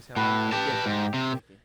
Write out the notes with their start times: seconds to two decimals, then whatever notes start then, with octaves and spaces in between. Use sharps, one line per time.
0.16 A2 F#4 B4 B5
0.52 G4 B4 A5
0.86 G#2
1.14 C3